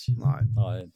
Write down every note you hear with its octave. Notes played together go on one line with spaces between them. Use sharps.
B2
C#3
A2
A2